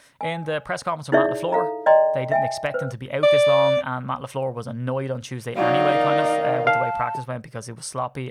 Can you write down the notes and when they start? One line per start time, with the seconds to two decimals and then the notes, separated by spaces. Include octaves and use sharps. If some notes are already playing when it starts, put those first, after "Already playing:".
0.21 G#5
1.12 D#4 E4 G#4 C#5 D5 E5
1.52 A4 F5 A#5
1.86 D5 D#5 G5 A#5 C6
2.32 E5 G5 G#5
2.74 B4 C5
3.23 D5
5.56 F#3 D#4 D5 F5
5.93 D#3
6.67 F5 A5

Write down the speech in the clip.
in the press conference with Matt LaFleur, they didn't expect him to be out this long, and Matt LaFleur was annoyed on Tuesday anyway, kind of, uh, with the way practice went because it was sloppy.